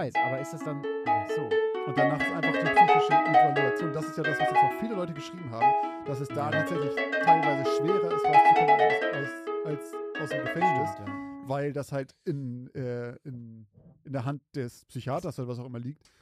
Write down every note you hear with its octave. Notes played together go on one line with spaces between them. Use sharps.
E4 E5 G#5
E4
C#4
A4
D#4 E5 G#5
A4
A4
F#4
C#4 D#5 F#5
C#4 C#5 E5
C#4 C#5 E5
C5 D#5
G#4 C#5 E5
E5 G#5
G#4 F#5 A5
D#4 E5 G#5
E5
D#4 D#5 F#5
G#4 C#5 E5
D#4
D#4
F#4 C5 D#5
D#5 F#5
F#4
E5 G#5
E4
E4
E4
E4
G#4 E5 G#5
E4
G#4
E4
C#4 C5 D#5
C#5
A4
C#5
C#4 C#5 E5
C5 D#5
C#4
E5 G#5
E4 E5 G#5
G#4
G#4
G#4
F#5
E4 E5 G#5
E5 G#5
A4 F#5 A5
E5 G#5
A4 D#5 F#5
C#5 E5
E4 C5 D#5
C#5
E4
G#4
E4
G#4
D#4 C#5
C5 D#5
D#4
C#5 E5
F#4 E5 G#5
D#4
C#4